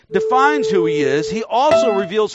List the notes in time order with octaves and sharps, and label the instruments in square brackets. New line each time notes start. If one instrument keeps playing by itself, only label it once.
[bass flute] A4
[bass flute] A#3 [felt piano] E5